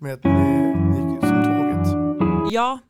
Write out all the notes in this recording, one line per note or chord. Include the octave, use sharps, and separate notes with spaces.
F#2 E3 C#4 E4
F#2 E3
A2 F#3 D4 F#4
F#2 E3
E2 B2 F#3 E4 G#4